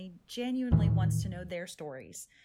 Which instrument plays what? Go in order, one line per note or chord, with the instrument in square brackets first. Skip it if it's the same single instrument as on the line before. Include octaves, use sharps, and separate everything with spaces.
[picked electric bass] D#2 A2 D#3 E3